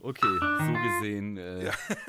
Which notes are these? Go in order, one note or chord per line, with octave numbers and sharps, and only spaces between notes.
E6
D4
D#3
F4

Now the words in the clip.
Okay, so gesehen äh, ja.